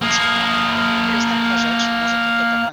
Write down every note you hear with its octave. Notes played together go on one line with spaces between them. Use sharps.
A#3 G#4